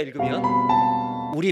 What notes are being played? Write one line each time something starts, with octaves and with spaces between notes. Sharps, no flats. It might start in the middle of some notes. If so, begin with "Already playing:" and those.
B2 G3 C4 F5
B5
A5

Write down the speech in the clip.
읽으면 우리